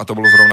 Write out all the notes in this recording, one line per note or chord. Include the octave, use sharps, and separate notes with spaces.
A6